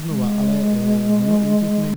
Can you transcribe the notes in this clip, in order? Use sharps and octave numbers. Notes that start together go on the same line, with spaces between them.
G#3